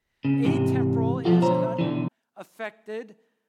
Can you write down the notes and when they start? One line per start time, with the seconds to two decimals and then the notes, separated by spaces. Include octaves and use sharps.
0.25 C#3
0.44 G#2 C3 E3
1.25 B2 F3 F4 F#4
1.41 B1 D3 C5 C#5 A#5
1.79 B2 D3 E3